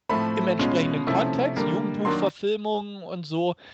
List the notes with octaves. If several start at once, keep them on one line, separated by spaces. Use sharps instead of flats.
A2 F3 A3 C4 B5
B2 G#3 C#4 F4
C3 F3 A3 C#4 E4
D3 G3 A#3
D#3 F#3 A#3 D4 C6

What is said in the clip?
im entsprechenden Kontext, Jugendbuchverfilmungen und so,